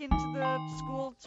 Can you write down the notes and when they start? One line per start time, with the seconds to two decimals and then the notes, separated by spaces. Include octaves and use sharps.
0.11 D#3 G#5 D6
0.42 G5 C6